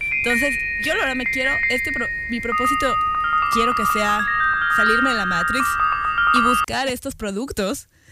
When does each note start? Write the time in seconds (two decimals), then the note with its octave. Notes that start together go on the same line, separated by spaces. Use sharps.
0.01 D7
0.11 C7 D#7
0.30 A#6 D7
1.26 C7
1.45 A#6
1.63 C7
2.52 D#6
2.65 D#6
3.15 D#6
3.24 F6
3.33 D#6
3.42 D6
3.53 D6
3.72 D#6
3.85 D#6
3.90 D6
4.09 D#6
4.19 G#6
4.28 A#6
4.40 G6
4.54 D#6
4.62 F6
4.70 D#6
4.78 F6
4.87 D#6
4.96 F6
5.04 D#6
5.41 D#6
5.60 D6
5.80 D#6
5.92 D6
6.05 D#6
6.18 F6
6.27 D#6
6.36 D6
6.45 D#6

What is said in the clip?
Entonces, yo ahora me quiero, este pro- mi propósito, quiero que sea salirme de la Matrix y buscar estos productos